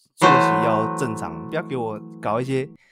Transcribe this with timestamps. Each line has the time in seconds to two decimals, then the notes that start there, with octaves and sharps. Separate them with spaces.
0.21 E3 F#3 A3 C5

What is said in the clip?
作息要正常，不要给我搞一些